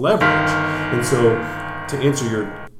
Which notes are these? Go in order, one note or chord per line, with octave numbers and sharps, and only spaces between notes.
G1 D#3 F5 C6 F6 B6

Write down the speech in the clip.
leverage. And so to answer your